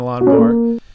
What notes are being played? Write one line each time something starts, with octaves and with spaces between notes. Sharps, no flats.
F#4
C#4
A4
A#3